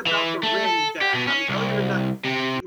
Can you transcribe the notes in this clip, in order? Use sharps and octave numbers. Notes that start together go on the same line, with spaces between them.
E3
A3
A4
G4
B2
C#4
C2
C3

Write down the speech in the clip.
about the ring that, I mean, earlier in the night, we,